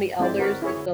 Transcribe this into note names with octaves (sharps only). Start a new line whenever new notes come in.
G#3 C4 E4 C5 D5
F#4 A#4 B4 D5
E4 G#4 C#5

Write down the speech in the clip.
the elders that the